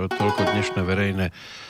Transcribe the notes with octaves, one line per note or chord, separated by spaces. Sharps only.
F#4
G#4
B4
D#4
F#4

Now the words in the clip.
toľko dnešné verejné